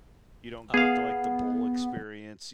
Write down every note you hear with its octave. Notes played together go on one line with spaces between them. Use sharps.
B3 G#4 F5